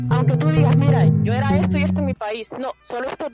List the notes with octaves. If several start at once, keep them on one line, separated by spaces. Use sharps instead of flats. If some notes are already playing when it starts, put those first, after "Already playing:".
Already playing: B2 B3
D#3
C#3
D#3
A#2 D#3 A#3
D#3
G#2 G#3
F#2 F#3